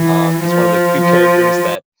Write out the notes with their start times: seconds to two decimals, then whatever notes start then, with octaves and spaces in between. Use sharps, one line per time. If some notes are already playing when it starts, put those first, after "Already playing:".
Already playing: E3
0.42 F3
1.00 F3